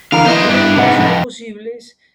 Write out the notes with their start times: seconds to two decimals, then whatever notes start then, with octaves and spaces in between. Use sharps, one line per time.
0.12 D3 E3 A#4 F5
0.26 B3 E4 C5 D#5
0.49 G2 D4
0.77 D#2 G#2 C3 B4 F#5
1.00 F2